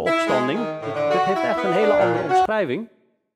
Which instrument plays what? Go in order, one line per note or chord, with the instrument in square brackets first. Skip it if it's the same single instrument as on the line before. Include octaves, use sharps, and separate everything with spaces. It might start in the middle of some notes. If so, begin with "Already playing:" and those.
[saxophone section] E4
G#3
D#3
A2
D3
F#4
E4
B3
D4
A#2
C#4
F#4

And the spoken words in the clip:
opstanding. Dit, dit heeft echt een hele andere omschrijving.